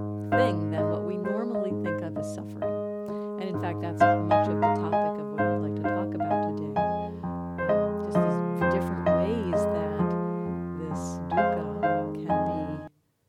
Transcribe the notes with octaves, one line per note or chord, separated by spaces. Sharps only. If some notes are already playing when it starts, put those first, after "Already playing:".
Already playing: G#2
G#2 C5 F5
G#3 D#5
G#3 C5
D#5
G#2
C5
G#2 D#5
G#3 D#5
G#3
G#2
G#2 C5 F5
D#5 G#5
G#3
F5 A#5
G#3 D#5 G#5
G#2 C5 F5
G#2 C5 F5
F5
G#3 D#5 G#5
F2 D#5 G#5
F2
C5
G#3 D#5
F3 D#5
F2 C5
F2 D#5
G#3 D#5
F3
F2
F2
G#5
G#3 C5 F5
D#3 C5 F5
F2 D#5 G#5